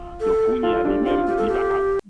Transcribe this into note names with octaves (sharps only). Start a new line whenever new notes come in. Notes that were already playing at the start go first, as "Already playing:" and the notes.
Already playing: F4
A4
F4 A4
D4 G4
C4 F4 G4
G4
A4
G4